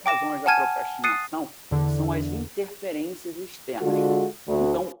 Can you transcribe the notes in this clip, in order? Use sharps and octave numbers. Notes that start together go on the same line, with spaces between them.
G5 D6 A#6 E7
F#5 G#5 A5 F6 G#6 D#7
D#6 F#6 A6 C7 C#7 D#7
E2 D3
D3 G#3 F4 F#4 A4
D2